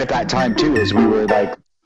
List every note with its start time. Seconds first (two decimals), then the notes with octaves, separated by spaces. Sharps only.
0.15 E3
0.36 F#3 A6
0.56 D#4 F4
0.76 G2 A6 D#7
0.96 A#3 C4 D4 E4 G4
1.28 A4 B4 E5 F#5 A5 A6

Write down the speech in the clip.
at that time too, as we were like,